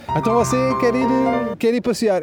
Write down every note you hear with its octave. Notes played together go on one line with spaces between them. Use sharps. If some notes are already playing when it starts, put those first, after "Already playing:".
C2 A#5
D6
C6
C2
D6
C3 C6
A#3 A#5
F5
A#3 D5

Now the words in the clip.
Então você quer ir, hum, quer ir passear?